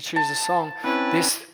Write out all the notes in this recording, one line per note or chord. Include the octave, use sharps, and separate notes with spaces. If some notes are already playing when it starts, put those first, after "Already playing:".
A5
C4 C#4 E4 B4 C#5